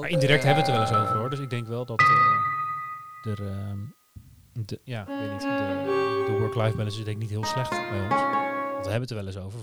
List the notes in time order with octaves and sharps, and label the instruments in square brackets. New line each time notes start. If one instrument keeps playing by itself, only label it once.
[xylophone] C5
C7
G5
E6
E6
[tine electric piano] D#6 B6
[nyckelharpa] C#4
C#4
G4 C#6
[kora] D#4
F4
C#4
C#5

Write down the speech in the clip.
Maar indirect hebben we het er wel eens eh, over hoor. Dus ik denk wel dat eh, er, ehm, de, ja, ik weet niet, de, de work-life balance is denk ik niet heel slecht bij ons. Want we hebben het er wel eens over.